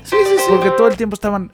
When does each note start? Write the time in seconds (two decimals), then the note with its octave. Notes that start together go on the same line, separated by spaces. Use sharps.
0.12 G4 C5
0.25 D5
0.37 G4 C5
0.62 C4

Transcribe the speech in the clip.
Sí, sí, sí. Porque todo el tiempo estaban.